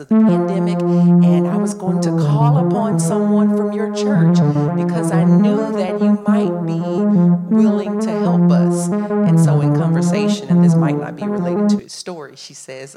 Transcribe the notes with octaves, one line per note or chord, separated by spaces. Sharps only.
A3
F3
G#3
F3
E3
D3
D3
F3
G#3
E3
G#3
E3
F3
D3
D3
F3
E3
E3
F3
G#3
A3
G#3
G#3
G#3
G#3
F3
E3
F3
G#3
F3
A3
G#3
G#3
A3
G#3
F3
G#3
G#3
E3
D3
D3
E3
F3
G#3
F3
E3
D3
G#3
F3
G#3